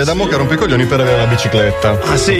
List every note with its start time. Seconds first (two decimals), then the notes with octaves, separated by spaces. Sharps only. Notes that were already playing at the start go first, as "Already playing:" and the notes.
0.17 D#3 E3 A#3 C#4 D#4
0.61 F3 C4
1.00 B4 C#5 E5 F5 G#5 A#5
1.36 C#5
1.65 A4 C#5
1.98 F4 G4 G#4 E5